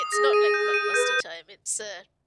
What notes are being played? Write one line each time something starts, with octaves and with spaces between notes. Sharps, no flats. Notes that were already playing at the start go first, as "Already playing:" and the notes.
Already playing: D#6
G#4 A#6
D#7
G6
D#7
B4 G6